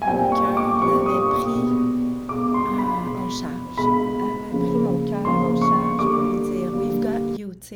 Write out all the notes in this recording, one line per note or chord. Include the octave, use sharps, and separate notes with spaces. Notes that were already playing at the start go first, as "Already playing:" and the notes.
G#5
A#2 G3 C4 G5
C#6
D6
A#2 G3 C4 C#6
D#6
D#6
B2 G#3 B3
B2 G#3 B3 D6
C6
B5
B2 G#3 B3
B2 G#3 B3 B5
C#3 F3 A#3
C#3 F3 A#3 C6
C#6
D3 G3 A#3 D6
D3 G3 A#3